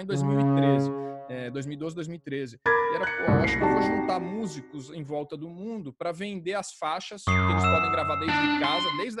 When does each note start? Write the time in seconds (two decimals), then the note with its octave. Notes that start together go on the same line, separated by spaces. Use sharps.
0.12 C#3
2.66 A#4 B5 D6 G#6 A6
3.03 F#6 C#7
3.27 F#1 C2 F#2 A#2
3.44 A#6 C7
3.59 C4 D#4 F#4 G4 D5 A5
7.27 F#2 C#6 D#6 C7
7.64 E6 E7
8.29 D4
8.64 C6